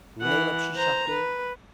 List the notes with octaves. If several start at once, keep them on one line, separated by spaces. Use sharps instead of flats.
E3 F#5
C5 A#5
B4